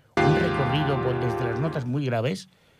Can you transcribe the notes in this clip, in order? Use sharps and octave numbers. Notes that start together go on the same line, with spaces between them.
D#2 G#2 F4 G4 F#6 C7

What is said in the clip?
un recorrido desde las notas muy graves,